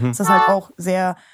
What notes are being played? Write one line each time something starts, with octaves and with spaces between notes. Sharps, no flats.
D4 F#4 A4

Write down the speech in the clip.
Mhm. Das ist halt auch sehr